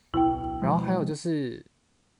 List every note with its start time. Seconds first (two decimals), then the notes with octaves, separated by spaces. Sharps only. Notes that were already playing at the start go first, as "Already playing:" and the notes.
0.14 D1 B1 E4 G5
0.62 B2 F3 G#3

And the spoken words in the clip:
然后还有就是